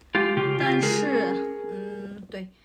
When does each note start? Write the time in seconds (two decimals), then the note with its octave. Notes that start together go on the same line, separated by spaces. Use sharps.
0.15 G#3 F4 G4
0.37 C#3 F4 G4
0.60 C#3 F4 G4
0.82 G#3 G#4 A#4
1.05 C#4